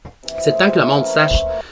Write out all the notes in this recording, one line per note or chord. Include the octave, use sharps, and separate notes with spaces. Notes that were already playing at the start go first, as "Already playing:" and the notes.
C3 E3
A2 G#3
C3
C#4 E4 A#4
B4 C#5 C6
A#3 C5 C#6